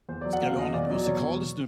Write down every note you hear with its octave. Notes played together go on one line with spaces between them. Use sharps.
E2 C5
F#3 D5
F#5
B2 F5
E2 D#5
E2 D5
F#3 D5
B2 C#5
E2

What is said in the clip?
Ska vi ha något musikaliskt nu?